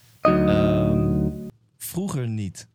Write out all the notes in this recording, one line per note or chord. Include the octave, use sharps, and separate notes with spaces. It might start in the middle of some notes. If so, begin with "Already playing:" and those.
D2 F#3 D#4 D#5